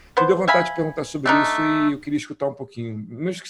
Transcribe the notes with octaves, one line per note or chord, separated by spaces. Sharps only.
B3 C5
E5 F5 G#5 B5
A3 D4 D#4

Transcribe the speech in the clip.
me deu vontade de perguntar sobre isso e eu queria escutar um pouquinho, mesmo que